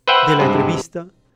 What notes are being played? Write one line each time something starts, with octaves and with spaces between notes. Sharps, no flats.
B4 C5 E5 F#5 G5
G2 C3 G#3